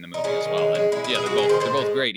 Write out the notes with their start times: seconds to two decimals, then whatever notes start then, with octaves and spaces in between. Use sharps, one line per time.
0.14 D#4
0.24 G#3 C#4
0.41 D#3
0.58 G#3
0.75 G#3
0.92 G#3 E4
1.04 E4
1.10 G#3
1.15 G#4
1.26 G#3 F#4
1.38 G#4
1.43 D#3
1.49 C5
1.60 A2 C5
1.77 G#3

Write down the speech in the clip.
the movie as well. And yeah, they're both they're both great.